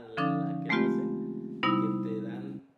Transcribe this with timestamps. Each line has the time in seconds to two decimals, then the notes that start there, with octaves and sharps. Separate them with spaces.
0.17 D3 F3 C#4 D#4 D6 A6
0.69 G#3 A3 B3 C4 F4 G4
1.63 C3 G3 B3 D#4 E4